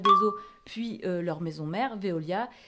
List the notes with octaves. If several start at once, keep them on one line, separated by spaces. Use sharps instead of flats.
C#6 D6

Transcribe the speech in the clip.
des eaux, puis euh, leur maison mère, Veolia,